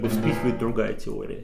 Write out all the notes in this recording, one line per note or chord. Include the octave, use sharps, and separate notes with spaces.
B2
A2
B2
A#2
E2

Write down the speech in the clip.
бы вспыхивает другая теория.